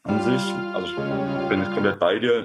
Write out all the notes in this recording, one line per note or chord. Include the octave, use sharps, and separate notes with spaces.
G3 F4
F4
F4
C#3 G#3
G3
F4
G3
F4